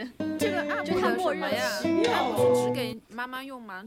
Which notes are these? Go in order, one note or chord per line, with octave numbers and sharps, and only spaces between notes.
D#4
D4
F#4
D#5
E4
F#5
B2